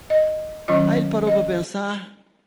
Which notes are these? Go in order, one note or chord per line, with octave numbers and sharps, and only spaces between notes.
D#5
D#3 F#3 C#4 F4 D#5
D#5